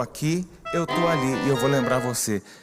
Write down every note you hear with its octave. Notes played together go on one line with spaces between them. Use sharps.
E5
B3 C4 D#4 G4 E5 C6
D4 B4
G#4 A#4 A#5
E5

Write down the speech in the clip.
aqui, eu estou ali, e eu vou lembrar você,